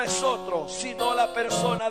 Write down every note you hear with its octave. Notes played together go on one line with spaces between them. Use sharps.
F#3 C#4
C4 F4 B4 E5
A2 D#3 F3 D#4 F5